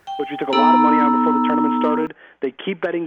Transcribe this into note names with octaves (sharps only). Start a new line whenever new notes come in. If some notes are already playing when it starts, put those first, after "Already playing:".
G5
B3 D#4 A4 A#5 E6